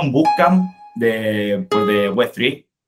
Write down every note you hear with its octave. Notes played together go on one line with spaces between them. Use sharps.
G#5
G#4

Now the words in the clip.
un bootcamp de, pues de Web3